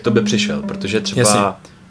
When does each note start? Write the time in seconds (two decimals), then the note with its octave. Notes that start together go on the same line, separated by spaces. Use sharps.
0.06 G#3
0.63 G3